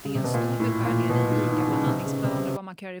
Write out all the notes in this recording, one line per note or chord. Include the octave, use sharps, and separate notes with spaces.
C#3
C3
B2
A#2
A2
A#2
B2
D#3
D#3
C#3
C3
C#3
C3